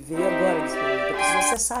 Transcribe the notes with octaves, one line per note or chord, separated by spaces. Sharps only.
C4 D#4 E4 G4
G4 D5 E5
D4 G5 G#5 C6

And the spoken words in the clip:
veio agora nesse momento. Eu preciso acessar